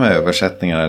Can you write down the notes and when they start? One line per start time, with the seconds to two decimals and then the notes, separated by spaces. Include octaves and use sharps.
0.10 C5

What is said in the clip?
här översättningarna